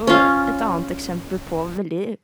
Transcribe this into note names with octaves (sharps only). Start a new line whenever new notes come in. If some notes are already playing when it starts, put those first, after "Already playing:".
C#4 F4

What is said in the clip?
Og et annet eksempel på veldig